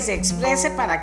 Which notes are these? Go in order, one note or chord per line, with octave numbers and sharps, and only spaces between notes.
F#3
F3
F#3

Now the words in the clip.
se exprese para